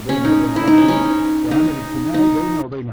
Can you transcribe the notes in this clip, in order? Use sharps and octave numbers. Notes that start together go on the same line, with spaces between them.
C#4
D#4
E4
D#4
C#4
C#4
D#4
D#4